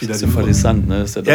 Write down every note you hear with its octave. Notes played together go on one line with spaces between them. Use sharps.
F2 B2
D1 A#1 G2 D3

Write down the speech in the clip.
wieder die Sympathisant, ne? Ist Ja,